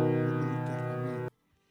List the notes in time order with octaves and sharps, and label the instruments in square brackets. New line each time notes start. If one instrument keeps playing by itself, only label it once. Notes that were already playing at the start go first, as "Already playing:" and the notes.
Already playing: [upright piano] B2 D#3